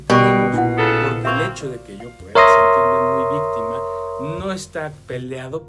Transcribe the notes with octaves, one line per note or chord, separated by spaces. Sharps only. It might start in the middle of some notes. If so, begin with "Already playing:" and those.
B2 G3 A#4 G5 C#6
A#2 D4 E4 F#5
C#3 B3 A4
A#3 C4 E5 C#6
A#4 C#5 E5 C6 D#6 A#6